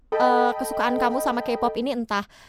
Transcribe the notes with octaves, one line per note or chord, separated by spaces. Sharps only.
A4 D#5 G5 B5